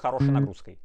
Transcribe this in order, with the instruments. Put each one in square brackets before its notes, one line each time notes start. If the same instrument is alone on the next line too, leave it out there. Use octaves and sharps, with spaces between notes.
[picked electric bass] C#3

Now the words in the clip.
хорошей нагрузкой.